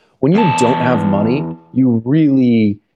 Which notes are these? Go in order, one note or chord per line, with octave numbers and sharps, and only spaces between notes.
E2 A5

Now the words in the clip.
when you don't have money, you really